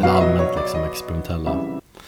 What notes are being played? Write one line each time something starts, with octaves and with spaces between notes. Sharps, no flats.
B2 F#3 B3 F5
E5
D#5
C#5
D5
D#5
F2 C#3 E3 G3 E5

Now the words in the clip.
Eller allmänt liksom experimentella